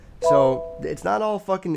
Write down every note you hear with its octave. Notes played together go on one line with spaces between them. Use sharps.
B4 E5 B5